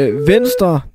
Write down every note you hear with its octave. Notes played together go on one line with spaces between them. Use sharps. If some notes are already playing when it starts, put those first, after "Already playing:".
G#4
A4
B4